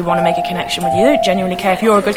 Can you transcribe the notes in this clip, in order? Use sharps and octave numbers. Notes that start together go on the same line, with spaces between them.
E5 G5
F5 G#5
E5 G5
E5
F5